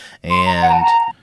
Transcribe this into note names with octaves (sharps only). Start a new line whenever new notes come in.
C6
A#5
F#5
A#5
A5
A#5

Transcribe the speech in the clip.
and